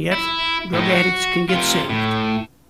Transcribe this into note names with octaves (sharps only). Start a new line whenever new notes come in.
E4
A2 D#4
F#4
C3 F4
A2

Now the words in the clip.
yet, drug addicts can get saved,